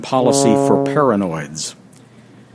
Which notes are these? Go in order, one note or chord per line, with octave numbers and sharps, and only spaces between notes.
C#3